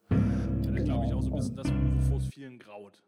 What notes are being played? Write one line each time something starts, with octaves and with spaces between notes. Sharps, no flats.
C2 G#2 E3 A#3
C2 D4